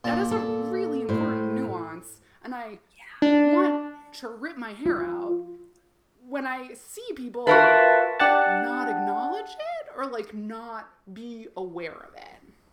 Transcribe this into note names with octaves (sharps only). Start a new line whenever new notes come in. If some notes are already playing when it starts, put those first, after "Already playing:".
A#2 A5
A4
A2 C5
D4
F4
F4 F#4 A#4 B4 E5 A5
D4 G4 F#5 A5